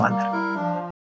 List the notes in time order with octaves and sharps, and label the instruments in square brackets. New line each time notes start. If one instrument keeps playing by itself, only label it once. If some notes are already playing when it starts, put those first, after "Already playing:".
Already playing: [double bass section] G3
[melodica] A#3
E4 A#4
[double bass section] F3 [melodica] D4